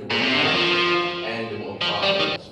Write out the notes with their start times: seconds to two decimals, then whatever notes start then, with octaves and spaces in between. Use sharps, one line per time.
0.10 A#2
0.22 C3
0.34 D3
0.45 D#3
0.55 F3
1.81 F3
2.03 G3
2.20 D#3